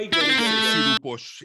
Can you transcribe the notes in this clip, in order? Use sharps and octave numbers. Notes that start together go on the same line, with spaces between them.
E4
D4
C4
A#3
A3